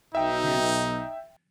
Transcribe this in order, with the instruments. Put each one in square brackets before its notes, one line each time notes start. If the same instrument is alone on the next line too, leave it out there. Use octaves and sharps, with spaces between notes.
[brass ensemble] B1 B2 [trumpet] D#4 [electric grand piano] E5 G5